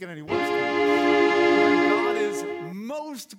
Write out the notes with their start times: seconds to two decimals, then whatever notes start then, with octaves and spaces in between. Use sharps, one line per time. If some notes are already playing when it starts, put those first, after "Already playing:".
0.30 D4 F4 G#4